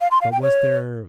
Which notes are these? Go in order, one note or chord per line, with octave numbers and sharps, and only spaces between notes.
F5
C6
F5
G5
C#5